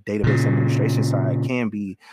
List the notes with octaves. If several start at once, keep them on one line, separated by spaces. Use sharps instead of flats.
A#2 C#3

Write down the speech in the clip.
database administration side can be